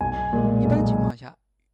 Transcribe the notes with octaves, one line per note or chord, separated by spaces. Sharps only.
B1 G#5
A#2 G#3
B1